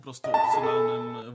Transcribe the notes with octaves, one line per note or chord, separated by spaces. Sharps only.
D#5
A5
B5
G#4
A4